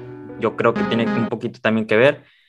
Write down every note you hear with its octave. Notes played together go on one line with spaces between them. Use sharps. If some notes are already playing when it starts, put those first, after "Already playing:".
Already playing: B2 D4
B3
C3 G#3
G#3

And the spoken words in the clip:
yo creo que tiene un poquito también que ver,